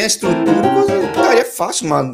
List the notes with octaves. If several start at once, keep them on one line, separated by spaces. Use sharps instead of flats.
E3 A3 C4 E4 A#4
E3 F3 G#3 A#3 B3 D#4
C3 C#4 G5
G3 C#4 D#4 E4 G4
E2 D3 A#4 G#5
E4 F4 G4 A#4 C5 C#5